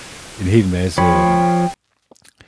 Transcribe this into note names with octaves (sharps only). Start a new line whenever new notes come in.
F3 C#5 G5 B5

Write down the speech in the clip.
en hel masse øhm,